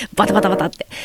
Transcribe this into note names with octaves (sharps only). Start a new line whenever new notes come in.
E2 F#3 D#4 A#4 D5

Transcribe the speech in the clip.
バタバタバタって。